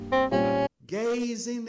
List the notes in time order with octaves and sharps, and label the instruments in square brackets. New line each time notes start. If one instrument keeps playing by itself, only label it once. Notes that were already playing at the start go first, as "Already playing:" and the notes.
Already playing: [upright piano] G2 G3 A#3
[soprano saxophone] C4
[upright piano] A#2 G3 C4 F4 [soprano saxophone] C#4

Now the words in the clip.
gazing